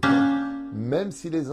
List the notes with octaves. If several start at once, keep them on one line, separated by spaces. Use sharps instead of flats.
A#3 C#4 D4 G4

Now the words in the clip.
temps, même si les